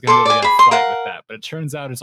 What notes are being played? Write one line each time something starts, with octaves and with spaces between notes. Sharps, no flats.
A4 C6 D6
D5 G#5
G#4 B5
C6 D#6
A#4 F5 F#5